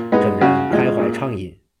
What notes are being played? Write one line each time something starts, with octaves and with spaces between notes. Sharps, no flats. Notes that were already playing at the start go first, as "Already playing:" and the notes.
Already playing: A#2
G#3 B3 D#4
C#3 F#4
F3 G#3
A#2 G#4